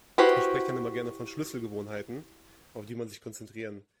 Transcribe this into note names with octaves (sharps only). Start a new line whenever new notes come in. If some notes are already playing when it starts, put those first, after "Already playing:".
E4 F#4 G4 B4 C5